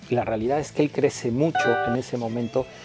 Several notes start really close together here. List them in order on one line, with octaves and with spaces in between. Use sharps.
F#5 D5 G4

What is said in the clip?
La realidad es que él crece mucho en ese momento